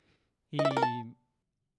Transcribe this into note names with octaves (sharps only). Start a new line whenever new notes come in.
D#5
E5
D5
A#4
A5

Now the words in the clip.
Y